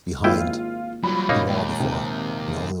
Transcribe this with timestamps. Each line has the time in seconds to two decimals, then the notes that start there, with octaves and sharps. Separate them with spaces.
0.24 G#1 A#3 E4 F4 G5
1.04 F#3 G3 F4 B5
1.29 A#2 C#3 A#3 D#4 F#4 C#5
1.47 D#2 G#3
1.80 C3